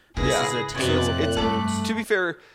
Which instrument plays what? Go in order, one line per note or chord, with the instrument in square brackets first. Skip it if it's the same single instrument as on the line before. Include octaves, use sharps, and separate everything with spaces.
[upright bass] G#2 C#3 [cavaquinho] E4 B4 [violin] G#4 A#6
[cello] F2 C3 [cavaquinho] C#5 D5 [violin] F#6
[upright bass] G2 [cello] A3 [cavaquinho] A4 D6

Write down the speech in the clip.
this yeah. is a So tale it's- of it's- old. To be fair,